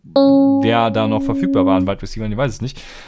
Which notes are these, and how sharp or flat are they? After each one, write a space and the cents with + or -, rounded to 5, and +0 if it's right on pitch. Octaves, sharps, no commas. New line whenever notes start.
C#4 -15